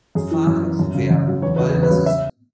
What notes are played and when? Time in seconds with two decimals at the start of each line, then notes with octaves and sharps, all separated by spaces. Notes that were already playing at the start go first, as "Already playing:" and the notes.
0.15 F#2 G#4
0.31 E3
0.47 F#2
0.63 E3
0.79 F#2
0.94 C#3 F#3
1.11 F#2
1.27 C#3 F#3
1.42 E2 C#5
1.56 C#3 F#3 B4
1.69 E2 G#4
1.83 B4
1.90 C#3 F#3
2.06 E5